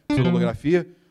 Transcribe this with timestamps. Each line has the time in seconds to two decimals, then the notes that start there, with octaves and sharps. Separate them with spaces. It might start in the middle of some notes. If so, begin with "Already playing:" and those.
0.10 D4
0.17 C3
0.25 F3